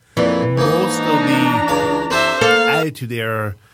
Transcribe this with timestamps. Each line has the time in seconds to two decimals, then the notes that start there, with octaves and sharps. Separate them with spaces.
0.17 F2 A#2 E3
0.58 G#2 A#3 D#4
0.89 D4 A#5
1.68 C#2 F5
2.10 C4 G4 A4 C5 E5
2.41 A#3 A4 F5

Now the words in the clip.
most of the attitude there,